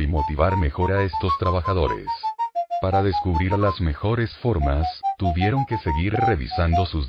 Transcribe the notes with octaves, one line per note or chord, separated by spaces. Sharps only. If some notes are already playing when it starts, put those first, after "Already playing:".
A5
A#5
A#5
B5
A5
C#6
C6
C6
B5
A#5
A5
A#5
F5
F5
G5
G#5
A5
A#5
C#6
C6
F5
F#5
G5
F5
F#5
G#5
A5
A#5
F#5
G5
F#5
F5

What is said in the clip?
y motivar mejor a estos trabajadores. Para descubrir las mejores formas, tuvieron que seguir revisando sus